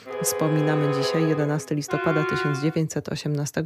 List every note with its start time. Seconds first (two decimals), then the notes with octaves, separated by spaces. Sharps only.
0.07 C3 B3 C4 G#4
1.89 F4 F#4